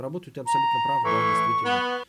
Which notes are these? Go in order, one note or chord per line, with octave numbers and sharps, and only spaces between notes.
A#5
A2 E3 C#6
B3 B4